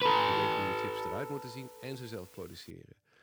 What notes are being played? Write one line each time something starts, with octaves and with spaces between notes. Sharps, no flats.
A4 B4